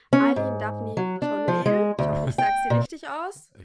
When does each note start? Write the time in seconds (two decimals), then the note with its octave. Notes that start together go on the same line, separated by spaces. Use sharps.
0.13 C#4
0.36 G#2
0.97 F#3
1.22 D4
1.48 F3
1.66 G#3
1.99 D2
2.38 G5
2.70 A#2